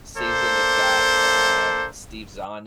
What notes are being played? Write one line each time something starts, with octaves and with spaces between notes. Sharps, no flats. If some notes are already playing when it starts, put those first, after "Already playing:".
A#3 D4 A4 C5